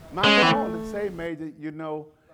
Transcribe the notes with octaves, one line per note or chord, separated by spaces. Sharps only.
G#3 C#4
B3
E3
A3